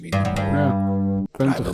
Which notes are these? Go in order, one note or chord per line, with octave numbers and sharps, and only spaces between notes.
G2
F#2
G2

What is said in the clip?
minder mooi. Ja, puntig.